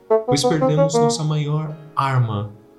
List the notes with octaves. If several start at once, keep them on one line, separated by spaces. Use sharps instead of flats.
A3
B3
B3
C4
C#4
A#3